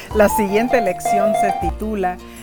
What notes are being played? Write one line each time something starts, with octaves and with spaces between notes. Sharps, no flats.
B5
A5
F5
G5
F5
F5
E5
F5
G5